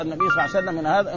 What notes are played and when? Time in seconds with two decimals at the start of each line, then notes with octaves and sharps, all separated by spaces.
0.20 D6
0.30 F6
0.39 A#6